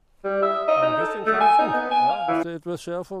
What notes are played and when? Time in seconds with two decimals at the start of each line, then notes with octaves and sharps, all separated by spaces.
0.24 G3
0.43 E5
0.68 D#5
0.82 D#4
1.00 A4
1.27 A3
1.41 G#5
1.59 D#4
1.74 B3
1.91 G#5
2.09 F5
2.28 E3